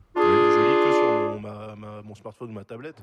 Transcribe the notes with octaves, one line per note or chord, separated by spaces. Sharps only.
D4 F4 G#4